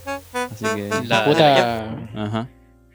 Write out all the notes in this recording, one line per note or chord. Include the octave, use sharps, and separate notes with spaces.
C#4
B3
A3
A3
G3
E3
F#3